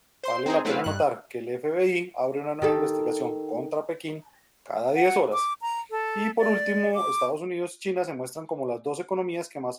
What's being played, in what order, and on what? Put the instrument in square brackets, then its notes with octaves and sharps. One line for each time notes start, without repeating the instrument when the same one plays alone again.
[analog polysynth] C5 C6
C4 D#4 G#4
F#3 A3 C4 E4 B4 F5
G2 F#6
[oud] D#3 G4 A4
[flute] F#5
D6
A#5
A4
D5
D6